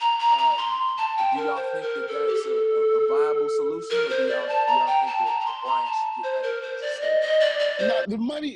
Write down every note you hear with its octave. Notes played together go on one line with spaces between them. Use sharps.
A#5
A#5
A#5
C6
A5
G5
A#4
C5
A#4
A4
G4
A4
A#4
C5
D5
A5
A#5
G5
A5
A#5
A#5
C6
A#5
A5
C5
A#4
C5
D5
D#5
D#5
D5
D5
C5